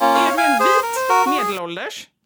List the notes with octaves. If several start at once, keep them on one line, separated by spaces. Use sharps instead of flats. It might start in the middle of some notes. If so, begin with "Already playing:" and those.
Already playing: A#3 C#4 F4
C#5 F5
F5 G#5
G#4 C5
A#4
C5
F#4 A#4
F#4
G#4